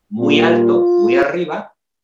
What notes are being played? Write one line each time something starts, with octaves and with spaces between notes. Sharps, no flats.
A#2 G3 A#3 F4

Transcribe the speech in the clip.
muy alto, muy arriba,